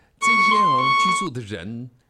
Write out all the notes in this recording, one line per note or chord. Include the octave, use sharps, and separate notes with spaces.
C#6
C6
C#6